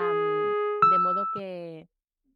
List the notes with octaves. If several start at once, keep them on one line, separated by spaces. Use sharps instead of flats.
G#4
E6